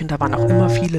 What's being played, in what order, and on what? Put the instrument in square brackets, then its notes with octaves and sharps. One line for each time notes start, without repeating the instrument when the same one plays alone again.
[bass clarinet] G#2
A#2
A#2
A#2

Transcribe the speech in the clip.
und da waren auch immer viele